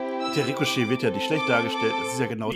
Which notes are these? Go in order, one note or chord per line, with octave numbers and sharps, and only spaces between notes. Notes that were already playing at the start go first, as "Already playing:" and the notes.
Already playing: C4 E4 G4
E6
D6
C4 A4
D6
D6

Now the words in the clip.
der Ricochet wird ja nicht schlecht dargestellt. Das ist ja genau nee.